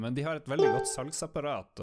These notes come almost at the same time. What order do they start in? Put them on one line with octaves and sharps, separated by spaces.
G4 A4 G5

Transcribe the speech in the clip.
men de har et veldig godt salgsapparat